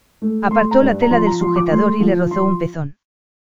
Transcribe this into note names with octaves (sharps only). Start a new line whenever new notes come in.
A3
A3 C6
A#5
G2
A#5
F3 C6
A#5
F3 C6
D6
A3 C6
F3
F3 C6